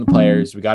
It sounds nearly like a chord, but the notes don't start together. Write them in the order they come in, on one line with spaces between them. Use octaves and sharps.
C#4 F3 B3